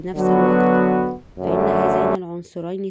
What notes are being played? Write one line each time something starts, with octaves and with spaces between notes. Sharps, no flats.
D3 F#3 B3 F#4
F#2 D3 A3